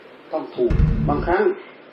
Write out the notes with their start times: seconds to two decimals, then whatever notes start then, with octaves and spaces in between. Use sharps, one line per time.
0.70 D3
0.79 D#3
0.88 A3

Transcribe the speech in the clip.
ต้องถูกบางครั้ง